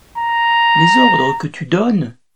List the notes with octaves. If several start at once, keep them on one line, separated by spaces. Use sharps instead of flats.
A#5